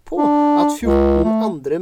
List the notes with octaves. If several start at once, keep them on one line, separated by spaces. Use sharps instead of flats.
D4
C#2
A3